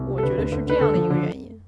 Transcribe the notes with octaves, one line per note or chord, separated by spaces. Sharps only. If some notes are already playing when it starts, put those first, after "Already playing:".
Already playing: C2
C3
A4
D3 B4
D2
D2
D3 B4
D3 A4
F3
D3